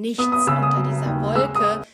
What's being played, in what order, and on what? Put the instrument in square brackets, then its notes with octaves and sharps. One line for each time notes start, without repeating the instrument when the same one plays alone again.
[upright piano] B3 D#6
D#6
C#3 E6
D#6
F#3
D#2
G#3 E6
D#6